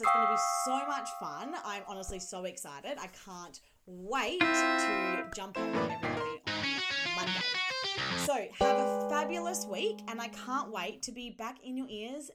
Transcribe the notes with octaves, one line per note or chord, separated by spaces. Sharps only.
F5 G5 C#6 D#6 E6 C7
C4 E4 F4 E5
A3 C4 E4 C5 E7
F#2 A2 E3 A#3 B4 D5
A5
G1 A#2 D#4 G5 B6 C7
A#4 C6
G#2
C#4
F#4
C#4
F4
F#3
B4
F#4
C5
G4
C2
F2
G#3 B4 D5 G5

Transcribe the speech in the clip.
It's going to be so much fun. I'm honestly so excited. I can't wait to jump on with everybody on Monday. So, have a fabulous week, and I can't wait to be back in your ears